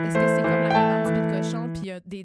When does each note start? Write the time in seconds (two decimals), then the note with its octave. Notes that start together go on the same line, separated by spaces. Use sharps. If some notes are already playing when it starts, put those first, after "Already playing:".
Already playing: E3
0.15 A3 C5
0.44 E3 C5
0.70 G5
0.75 A3 A5
1.06 E3